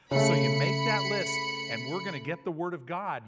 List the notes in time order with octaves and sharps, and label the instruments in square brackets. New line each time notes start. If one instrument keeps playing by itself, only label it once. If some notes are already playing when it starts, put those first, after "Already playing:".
[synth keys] C#3 A3 [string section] B5 C#7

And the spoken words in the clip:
So you make that list, and we're going to get the Word of God.